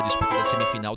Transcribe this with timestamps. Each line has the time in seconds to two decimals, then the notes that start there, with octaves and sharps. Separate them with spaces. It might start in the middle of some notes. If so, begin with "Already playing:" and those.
Already playing: C#4 E4 G#4
0.10 C#5
0.21 A4
0.30 C4 E4 G#4 C5
0.45 C#5
0.60 C#5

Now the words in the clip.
disputa da semifinal